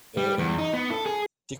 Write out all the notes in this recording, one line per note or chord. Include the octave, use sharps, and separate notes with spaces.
G3
E2
D#4
B3
A4
G#4